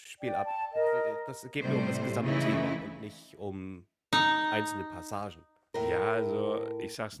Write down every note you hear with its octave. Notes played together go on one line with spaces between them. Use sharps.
D5 G5
A5
A#4 D#5
A2 C3 G3 A3 C5
C#3 E3 A3 D#4 E4
D#4
A2 A#4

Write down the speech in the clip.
spiel ab. Das geht mir um das Gesamtthema und nicht um einzelne Passagen. Ja, also ich sag's